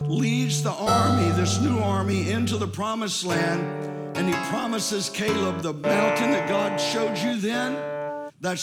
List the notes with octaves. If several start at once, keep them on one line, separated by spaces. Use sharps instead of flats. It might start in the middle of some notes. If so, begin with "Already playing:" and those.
D3
A#1 G2 A#3 E5
D3 F#3 G3 A#3
F#3 C#4
E4 G#4 C5 C#5
F#2 E4 D5 C6
A#2 D3
D3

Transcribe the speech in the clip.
leads the army, this new army, into the promised land, and he promises Caleb the mountain that God showed you then that's